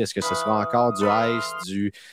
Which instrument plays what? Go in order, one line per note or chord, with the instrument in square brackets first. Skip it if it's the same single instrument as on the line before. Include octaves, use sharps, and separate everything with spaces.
[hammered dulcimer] E3 F5 C#6 [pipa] B4 [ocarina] D#6
[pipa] A4 B4 E5 [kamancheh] C6 F6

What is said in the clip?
Est-ce que ce sera encore du Ice, du